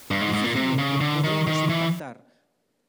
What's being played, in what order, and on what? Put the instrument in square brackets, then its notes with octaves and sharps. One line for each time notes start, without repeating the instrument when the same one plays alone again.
[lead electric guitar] G2
G#2
G#2
A#2
C3
C#3
D3
D#3
D#3
E3